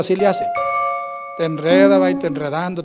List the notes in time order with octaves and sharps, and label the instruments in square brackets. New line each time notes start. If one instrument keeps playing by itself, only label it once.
[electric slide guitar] F5
[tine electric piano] C#5 D6 C#7
[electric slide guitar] C#4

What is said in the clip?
así le hace. Te enreda, va y te enredando,